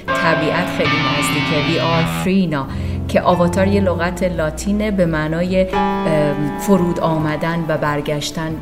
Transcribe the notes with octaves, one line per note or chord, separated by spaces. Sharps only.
E2 C#4 C5 D5 E5
C3 D5
E2
C2 F2
F#2 F3 F4 A5
G3 G#5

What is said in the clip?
طبیعت خیلی نزدیکه. We are free now. که آواتار یه لغت لاتینه به معنای فرود آمدن و برگشتن